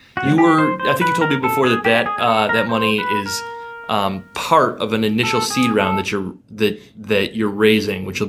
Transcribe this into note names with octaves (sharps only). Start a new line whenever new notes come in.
F#4
G4
C5
C5
B4
A#4
A4
G#4
G4
G#4
G#4
A4
A#4
C5
B4
A#4
A4
G#4
A4